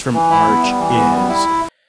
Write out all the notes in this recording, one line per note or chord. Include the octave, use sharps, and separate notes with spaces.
E3
E4
B3
G3
E3
B3
G3
E4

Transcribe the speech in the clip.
from Arch is